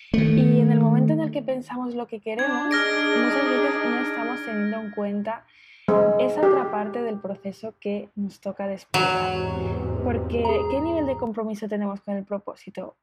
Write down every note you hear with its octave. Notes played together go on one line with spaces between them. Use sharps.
D#3 A3
D4 G#6
D4 D#4 G#4 F6 A#6 D7
G#3
G4
E2 G#2 C3 F#3
G#4 A#5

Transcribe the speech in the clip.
Y en el momento en el que pensamos lo que queremos, muchas veces no estamos teniendo en cuenta esa otra parte del proceso que nos toca desplegar. Porque, ¿qué nivel de compromiso tenemos con el propósito?